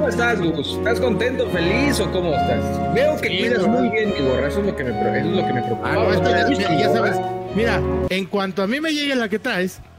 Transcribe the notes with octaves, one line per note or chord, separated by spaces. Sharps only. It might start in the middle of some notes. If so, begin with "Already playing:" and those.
Already playing: F2 F3 G#3
F2 D#3 F#3
D#2 C#3 F3 G#3 D#5
F2 C#3 G#3 F5
F5
G#2 F#3
F5
D#2 C#3 G#3 D#5
A#2 G#3 F#5
F#5
F#2 D#3 F#3
F5
A#2 F#3 F5
F#5
D#2 C#3 F#3 D#5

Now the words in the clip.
¿Cómo estás, Gus? ¿Estás contento, feliz o cómo estás? Veo que cuidas muy bien mi gorra, eso es lo que me, eso es lo que me preocupa. Ah, no, ya sabes, Mira, en cuanto a mí me llegue la que traes,